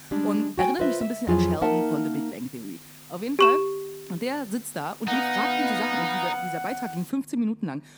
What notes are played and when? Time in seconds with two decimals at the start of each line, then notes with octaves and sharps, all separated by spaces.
0.11 G3 G#3 D4
0.58 F#4 G5 G#5
0.79 F4 B4 C5 D#5 E5
1.01 E5
1.27 F2 E3 F#3 F4 G#4
1.61 A#3 D#4 A#4 E5 F#5 A5
3.39 G4 C#6 E7
5.08 B3 D#4 F5 F#5